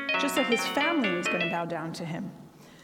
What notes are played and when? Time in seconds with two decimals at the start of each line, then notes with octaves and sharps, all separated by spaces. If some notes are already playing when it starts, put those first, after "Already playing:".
Already playing: C#4
0.09 D#5
0.14 F#3 E5
0.36 C4 F5
0.52 G5
0.59 F#3
0.66 F#5
0.81 D4 D5
1.04 D4 C#5
1.25 A3 D#5
1.41 E5